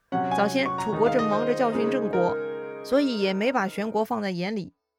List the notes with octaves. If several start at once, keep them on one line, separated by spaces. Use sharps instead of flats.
C3 F#3 C#4 F#5
G#5
C#6
A#5
D#3 G#3 D#4
F5
D#5
C5
C#3 G#3 D#4
A#4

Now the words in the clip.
早先楚国正忙着教训郑国，所以也没把玄国放在眼里。